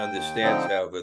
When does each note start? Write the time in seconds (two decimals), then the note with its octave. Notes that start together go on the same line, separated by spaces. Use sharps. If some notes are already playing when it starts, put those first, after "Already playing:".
Already playing: G5
0.12 D#2
0.42 D3 F3 C4 D#4